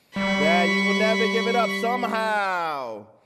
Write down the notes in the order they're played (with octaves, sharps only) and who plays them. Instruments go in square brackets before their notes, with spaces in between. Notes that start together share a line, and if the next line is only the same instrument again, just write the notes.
[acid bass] G3 [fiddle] B5 C#6